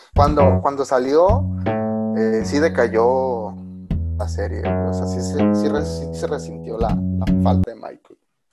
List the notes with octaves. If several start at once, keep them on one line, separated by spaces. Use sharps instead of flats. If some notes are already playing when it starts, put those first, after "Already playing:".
F#2
E2
F#2
F#2
A2
F#2
E2
F#2
G#2
E2
E2
F#2
F#2